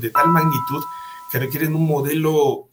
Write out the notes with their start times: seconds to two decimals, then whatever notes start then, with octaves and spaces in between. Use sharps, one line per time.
0.15 B5 E6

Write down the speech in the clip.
de tal magnitud que requieren un modelo